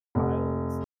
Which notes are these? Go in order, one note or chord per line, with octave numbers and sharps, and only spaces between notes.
F1